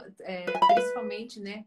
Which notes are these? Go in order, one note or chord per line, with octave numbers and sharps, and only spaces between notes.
B4
G#5
B5
F5
B4